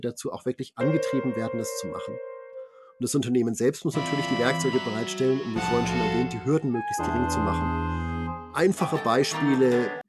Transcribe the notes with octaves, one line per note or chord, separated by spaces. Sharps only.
A#4 C5 C#5
E3 C4 F4 D5 E5 B5
F#4 E5 A#5
C2 A2 F3 A4 F#5 A5 D#6
F#4 A4 F5 A5 C6
G#5
E2 D4 G#4 C5
F#2 E4 G#4 G5
G3 A4 D#5 G5
D#3 F#3 A3 A#3 C4 D#4
A4
G#3 B3 C#4 D4